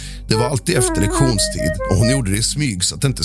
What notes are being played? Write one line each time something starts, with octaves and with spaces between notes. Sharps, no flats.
A4
F#4
E4
D#4
F#4
E4
D#5
D#5
C5
D#5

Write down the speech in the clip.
Det var alltid efter lektionstid och hon gjorde det i smyg så att det inte